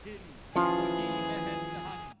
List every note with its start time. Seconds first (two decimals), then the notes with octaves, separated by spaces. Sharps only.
0.56 D#2 E3 F3 C#4 F4 G#4